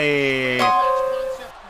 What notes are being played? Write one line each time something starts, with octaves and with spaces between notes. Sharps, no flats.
C#5 F#5 C6 D#6
C5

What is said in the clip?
Eh.